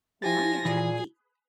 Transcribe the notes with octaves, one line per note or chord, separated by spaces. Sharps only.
F3 E4 G4 G#5 A6 A#6
A#2 E3 G#4